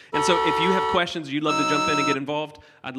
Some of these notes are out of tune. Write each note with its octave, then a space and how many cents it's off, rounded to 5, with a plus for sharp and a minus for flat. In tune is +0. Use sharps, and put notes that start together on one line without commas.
F#4 +35 A4 +15 B5 -40
F#3 +0 D#4 +0 E6 +0